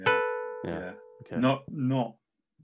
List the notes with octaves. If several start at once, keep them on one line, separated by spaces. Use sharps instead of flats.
A4 B4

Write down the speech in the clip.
Yeah. Yeah. Okay. Not not